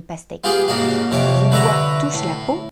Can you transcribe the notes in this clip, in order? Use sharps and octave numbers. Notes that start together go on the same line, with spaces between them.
B3 F4 G4 G#4
G#2 C#3 A#3 F#4
F2 C3 C#5 D6
D3 B4 E5 A#5 C#6
A2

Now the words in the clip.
pastèque. Vos doigts touchent la peau,